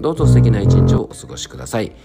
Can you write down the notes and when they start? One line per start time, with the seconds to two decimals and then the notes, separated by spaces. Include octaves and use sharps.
0.19 B1
0.62 F1